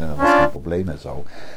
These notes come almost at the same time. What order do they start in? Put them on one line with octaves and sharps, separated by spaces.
C#4 D4 F4 D5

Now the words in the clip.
was geen probleem en zo.